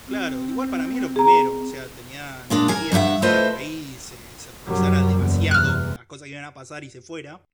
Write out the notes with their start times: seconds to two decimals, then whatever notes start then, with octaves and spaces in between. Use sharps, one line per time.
0.08 C4
1.16 G#4 A#5
2.50 A#2 G#3 D4
2.68 A#4 G#5
2.92 G2 D#4 A4 E5 F#5
3.22 A3 E4 F4 B4 C5 D#5
4.66 F1 F#2 F#3 G3
5.17 F#1 E2
5.51 E2 C3 E3 G3 F6 F#6